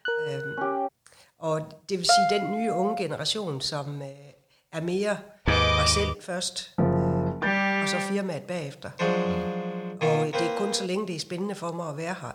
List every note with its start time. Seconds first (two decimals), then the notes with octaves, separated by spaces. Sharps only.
0.05 A#4 F#6
0.57 C#4 G4
2.09 F5
5.47 D#2 G#2 B4 D#5 D6
6.78 F#1 F3
7.42 G3 G4 G6 A6
8.99 F3 F#3 G#3 D4 C5
10.01 B2 D#3 A#3 F4
10.33 A#3 C4 B4 C5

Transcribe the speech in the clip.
Øh, og det vil sige, den nye unge generation, som øh, er mere mig selv først, øh, og så firmaet bagefter. Mm. Og øh, det er kun så længe det er spændende for mig at være her,